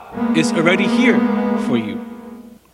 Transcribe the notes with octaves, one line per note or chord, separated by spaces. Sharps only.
G#3 A#3 B3